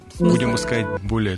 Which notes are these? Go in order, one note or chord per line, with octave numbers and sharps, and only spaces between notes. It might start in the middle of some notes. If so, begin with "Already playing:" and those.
D3 F3 A3 E4 B4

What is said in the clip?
Смысл будем искать более